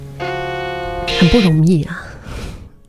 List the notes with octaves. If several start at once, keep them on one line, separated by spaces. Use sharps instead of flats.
F3 F#4
D3 F4 A#4